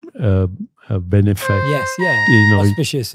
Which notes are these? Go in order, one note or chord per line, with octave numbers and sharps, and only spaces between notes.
C5
A#5